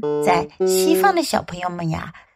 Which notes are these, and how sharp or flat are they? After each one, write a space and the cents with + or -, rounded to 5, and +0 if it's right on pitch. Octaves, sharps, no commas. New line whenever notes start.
D3 +15
F#3 +20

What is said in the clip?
在西方的小朋友们呀，